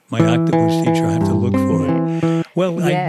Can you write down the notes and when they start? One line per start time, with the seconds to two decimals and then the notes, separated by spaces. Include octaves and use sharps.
0.20 E3
0.53 E3
0.86 E3
1.21 G2
1.54 C4
1.89 E3
2.23 E3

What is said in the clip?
My Octopus Teacher. I have to look for yeah. it. Well, yes.